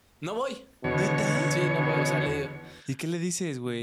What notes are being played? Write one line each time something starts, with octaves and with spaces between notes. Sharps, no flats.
E2 B2 D3 C#5